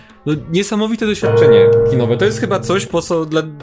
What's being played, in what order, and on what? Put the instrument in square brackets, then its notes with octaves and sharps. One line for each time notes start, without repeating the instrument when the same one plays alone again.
[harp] C2 A2 A#4 C#5 D#5 F#5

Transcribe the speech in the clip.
no, niesamowite doświadczenie kinowe. To jest chyba coś, po co dla,